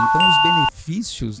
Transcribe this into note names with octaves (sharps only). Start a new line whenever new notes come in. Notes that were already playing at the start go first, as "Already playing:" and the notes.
Already playing: A5 C#6 F#6
F7